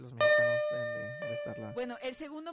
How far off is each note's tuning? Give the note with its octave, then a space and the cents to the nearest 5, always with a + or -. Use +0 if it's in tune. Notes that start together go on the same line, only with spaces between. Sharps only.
D5 +40
D5 +0